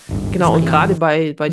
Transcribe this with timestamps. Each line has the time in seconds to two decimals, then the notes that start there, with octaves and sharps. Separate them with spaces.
0.09 D#1 G#1 G2
0.44 G1 E3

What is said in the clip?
genau, und gerade bei, bei Mhm.